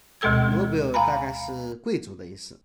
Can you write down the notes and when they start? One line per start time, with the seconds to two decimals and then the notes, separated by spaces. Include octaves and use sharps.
0.21 D2 B2 G#3 A4 E6 G#6
0.94 F5 G#5 A#5 B5